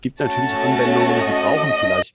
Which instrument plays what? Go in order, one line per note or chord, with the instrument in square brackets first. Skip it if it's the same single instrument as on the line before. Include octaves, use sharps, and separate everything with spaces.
[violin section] A3 C#4 F#4 A4 A5
D#5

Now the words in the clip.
gibt natürlich Anwendungen, die brauchen vielleicht